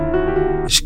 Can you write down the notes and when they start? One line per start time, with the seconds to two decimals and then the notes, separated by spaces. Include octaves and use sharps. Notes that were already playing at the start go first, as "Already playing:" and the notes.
Already playing: D#2 D3 E4 F4
0.14 F#4
0.27 G4
0.36 F#4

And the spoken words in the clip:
Ich